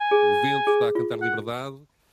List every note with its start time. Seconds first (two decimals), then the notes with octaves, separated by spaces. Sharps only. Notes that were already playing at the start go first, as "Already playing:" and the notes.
Already playing: G#5
0.11 G#4
0.67 G#4
0.95 F4
1.22 F#5